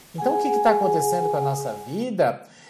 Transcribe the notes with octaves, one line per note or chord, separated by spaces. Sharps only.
G#4 F#5 G#5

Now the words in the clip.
Então, o que está acontecendo com a nossa vida